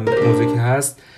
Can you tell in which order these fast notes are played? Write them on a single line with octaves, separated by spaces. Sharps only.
A#4 C5 G4 D4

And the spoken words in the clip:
موضوعی که هست